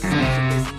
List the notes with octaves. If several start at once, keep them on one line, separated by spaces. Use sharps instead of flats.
F#2
D3
C3